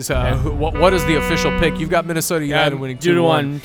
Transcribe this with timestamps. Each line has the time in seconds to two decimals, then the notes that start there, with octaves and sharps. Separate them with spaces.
0.13 D#1 C2 G#2 C3
0.75 F#3 B3